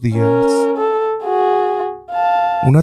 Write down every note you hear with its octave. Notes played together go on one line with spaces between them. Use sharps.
C#4 A#4
A4
F#4 G#4
F5 A5